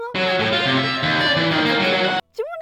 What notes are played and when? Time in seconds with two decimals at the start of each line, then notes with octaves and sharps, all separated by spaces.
0.15 F#3
0.39 A2
0.53 F4
0.66 C3
0.77 E5
1.03 D#2
1.21 D5
1.37 E3
1.51 D#3
1.65 A#3
1.80 F#3
2.05 F#5